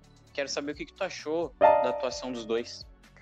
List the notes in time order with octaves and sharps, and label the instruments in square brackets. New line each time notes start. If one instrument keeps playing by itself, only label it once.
[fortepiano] D5 D#5 F5 A5 A#5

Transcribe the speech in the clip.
Quero saber o que, que tu achou da atuação dos dois.